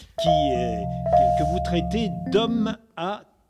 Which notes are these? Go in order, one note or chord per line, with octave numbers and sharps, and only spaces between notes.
E5
C#2 D#5 F5
F3
C3
E5
C#2 D#5 F5
C#2
F3
D#3
C4
G#3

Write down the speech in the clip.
Qui, que, vous traitez d'homme à